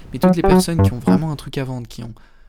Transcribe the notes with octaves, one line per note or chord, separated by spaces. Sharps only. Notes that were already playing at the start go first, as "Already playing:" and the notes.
F#3
G3
F#3
G2
F#2